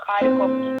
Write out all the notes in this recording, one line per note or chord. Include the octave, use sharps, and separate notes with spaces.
C4